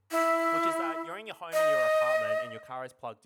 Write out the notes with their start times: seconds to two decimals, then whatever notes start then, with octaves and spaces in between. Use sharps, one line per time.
0.11 E4
1.53 D#5